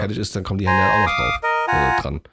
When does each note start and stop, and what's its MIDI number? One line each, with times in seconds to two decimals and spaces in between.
0.67 1.05 72
0.67 1.05 80
0.67 1.05 82
1.06 1.35 77
1.06 1.35 86
1.06 1.35 87
1.43 1.66 70
1.43 1.66 75
1.68 1.99 65
1.68 1.99 78
1.68 1.99 80
1.68 1.99 82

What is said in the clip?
fertig ist, dann kommen die Hände halt auch noch drauf, äh, dran.